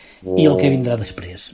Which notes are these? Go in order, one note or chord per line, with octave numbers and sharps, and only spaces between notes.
F#2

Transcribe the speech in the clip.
i el que vindrà després.